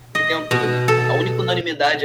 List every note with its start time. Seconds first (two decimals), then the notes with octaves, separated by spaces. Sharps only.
0.15 D#5
0.51 B2
0.88 A4